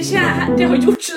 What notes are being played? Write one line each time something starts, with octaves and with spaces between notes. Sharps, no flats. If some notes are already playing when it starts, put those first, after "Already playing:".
Already playing: C#3
F2
B3